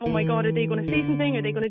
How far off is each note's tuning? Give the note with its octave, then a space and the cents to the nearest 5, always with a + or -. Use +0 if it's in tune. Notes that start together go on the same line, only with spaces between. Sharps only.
E3 -45
D3 -20